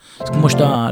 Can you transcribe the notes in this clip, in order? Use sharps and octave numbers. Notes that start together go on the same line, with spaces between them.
C3 F3 A3 C5 E5
D5 F5